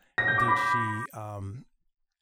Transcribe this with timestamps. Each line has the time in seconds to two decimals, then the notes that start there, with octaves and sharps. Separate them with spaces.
0.18 A#6
0.28 G6
0.38 D6
0.48 B5